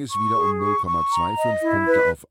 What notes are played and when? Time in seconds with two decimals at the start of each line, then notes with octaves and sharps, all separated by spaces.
0.09 C#6
0.35 G#4
0.60 C#6
0.86 C#6
1.11 A#5
1.36 D#5
1.61 E4
1.86 B4